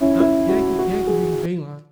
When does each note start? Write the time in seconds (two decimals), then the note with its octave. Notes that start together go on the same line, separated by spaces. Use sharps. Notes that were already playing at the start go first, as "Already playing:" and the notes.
Already playing: C#4 E4
0.20 E4
0.49 F#4
0.79 F#4
1.07 G#4